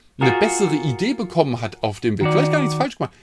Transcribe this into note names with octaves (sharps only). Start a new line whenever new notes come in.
F4 F#4 G#4 A#4
D#3 F#4 D5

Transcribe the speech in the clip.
eine bessere Idee bekommen hat auf dem Weg. Vielleicht gar nichts falsch gemacht.